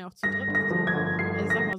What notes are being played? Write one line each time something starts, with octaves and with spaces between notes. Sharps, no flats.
G2 A#6
G1
A#6
F3
G#6
G1
G2 C7
G1
A#6